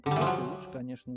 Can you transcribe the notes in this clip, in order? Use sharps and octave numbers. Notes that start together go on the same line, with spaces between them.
D3
G3
E3
F3
F#3